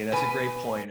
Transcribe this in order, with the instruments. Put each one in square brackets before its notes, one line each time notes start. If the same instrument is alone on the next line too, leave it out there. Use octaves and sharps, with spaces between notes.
[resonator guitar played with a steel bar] B2 B4 G#5